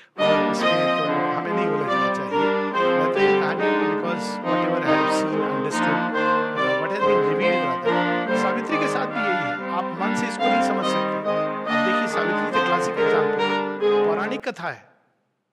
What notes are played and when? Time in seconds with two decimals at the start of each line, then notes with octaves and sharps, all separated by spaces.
0.17 G3 A#3 D4 D#5
0.61 F3 C4 D#5
1.03 D3 F3 C4
1.45 F3 G#3 C4
1.88 G3 C4 D5
2.31 G3 D4 A#4
2.73 F3 G#3 C4 C5
3.16 D3 G3 C4 G4
3.59 D3 G#3 D4 D#4
4.00 G3 A#3 D4
4.44 F3 C4 D#4
4.86 D#3 G3 C4 D#4
5.29 D#3 G#3 C4
5.71 F3 A#3 D4 D#4
6.13 D#3 A#3 D4 C5
6.57 G3 C4 D5
6.99 D3 G#3 C4 C5
7.42 F3 C4 C5
7.84 F3 A#3 D4 A#4
8.27 D3 G3 A#3 C5
8.69 D#3 G#3 C4 D5
9.11 G3 D4 F5
9.55 G3 C4
9.97 G3 A#3 D4
10.39 D3 G3 C4 F5
10.82 D#3 G3 C4 D#5
11.25 D#3 G#3 C4 D#5
11.67 G3 A#3 D4 D#5
12.10 D#3 G#3 D4
12.52 D3 F3 C4 C5
12.95 D3 G#3 D4 A#4
13.38 G3 D4 A#4
13.80 D3 G#3 C4 G#4